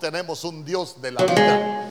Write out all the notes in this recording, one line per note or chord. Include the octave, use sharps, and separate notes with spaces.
F#3
F3
G#3